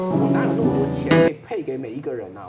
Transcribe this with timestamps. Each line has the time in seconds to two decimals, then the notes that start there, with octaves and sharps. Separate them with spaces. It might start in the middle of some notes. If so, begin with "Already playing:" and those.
Already playing: F#3
0.10 C#3 E3 G3 C#4 E4
0.61 E2 C#3 G3 B3 D4
1.11 E3 G3